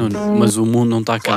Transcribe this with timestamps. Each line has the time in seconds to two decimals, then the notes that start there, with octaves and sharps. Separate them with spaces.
0.14 G#3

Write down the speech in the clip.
Nuno, mas o mundo não está a Claro.